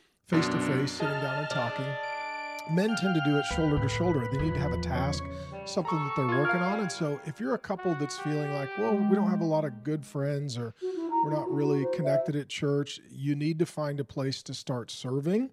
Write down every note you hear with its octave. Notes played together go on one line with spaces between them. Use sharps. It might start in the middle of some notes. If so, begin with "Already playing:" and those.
F#2 B2 D4
G#4 D#5 A5 F6
D4
D7
F5 G5 F6
D2 B4
A2
E2 F3
C#3 C#5
G3
A4 A#5 C#6
F4 G#6
A#4 F5 F6
G3
F#4
G4
G#3
F#4
E4
A#5
E4
F#4
F#4
C5
E5